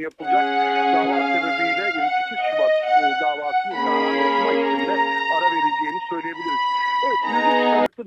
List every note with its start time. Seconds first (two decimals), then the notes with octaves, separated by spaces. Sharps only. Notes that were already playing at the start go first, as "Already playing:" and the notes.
0.23 C#4 G#4 F#5
1.11 F5
1.98 F#5
2.43 D#5
2.86 F#5
3.44 F#5
3.74 A#3 C#4 G#4 B5
4.61 A#5
6.37 B5
7.24 B3 D#4 G#4 A#5